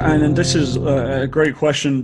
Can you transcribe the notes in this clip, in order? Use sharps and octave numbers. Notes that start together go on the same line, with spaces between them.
F#1 C3 F3